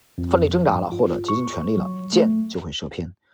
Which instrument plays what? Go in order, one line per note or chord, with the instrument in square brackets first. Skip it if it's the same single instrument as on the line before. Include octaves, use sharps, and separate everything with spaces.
[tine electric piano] F2
F3
G2
F4
C#6
F#3
A3